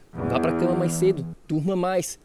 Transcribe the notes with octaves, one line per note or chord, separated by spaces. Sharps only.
E2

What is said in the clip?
vá para a cama mais cedo, durma mais.